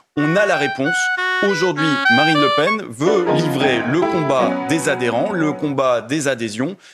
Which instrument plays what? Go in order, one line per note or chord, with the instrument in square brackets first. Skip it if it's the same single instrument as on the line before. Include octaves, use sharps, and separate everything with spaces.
[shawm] F#4
G5
F#5
F#4
B4
C#4
G5
D5
C#6
[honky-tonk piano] D4 F4 F#4 A4 B4 D5
F3 B3 D#4 F4 G#4 A#4
G#1 D2 C4 D#4 G5 G#6
A3 E4 G4
F#3 B3 C#4